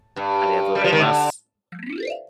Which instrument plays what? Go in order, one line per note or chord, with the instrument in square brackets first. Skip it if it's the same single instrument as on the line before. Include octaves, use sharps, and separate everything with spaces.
[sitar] G2
G3
F3
D#3
D3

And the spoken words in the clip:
ありがとうございます。